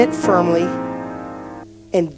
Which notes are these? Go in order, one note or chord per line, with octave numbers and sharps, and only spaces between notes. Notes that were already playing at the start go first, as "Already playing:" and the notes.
Already playing: A#2 F3 D#4
A#2 F3 D#4
C4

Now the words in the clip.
it firmly and